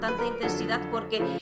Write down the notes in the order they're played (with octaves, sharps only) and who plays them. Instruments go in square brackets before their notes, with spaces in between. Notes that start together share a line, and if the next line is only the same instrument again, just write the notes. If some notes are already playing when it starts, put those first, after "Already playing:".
Already playing: [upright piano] F2 D3 F#3
B4
A#4
F2 D3 F#3 A4
C#3 F3 A3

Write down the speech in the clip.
tanta intensidad porque